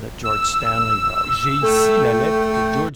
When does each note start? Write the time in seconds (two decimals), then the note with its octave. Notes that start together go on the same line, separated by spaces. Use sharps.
0.24 E6
1.63 A3 A4 G5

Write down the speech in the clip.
that George Stanley wrote. J'ai ici la lettre que George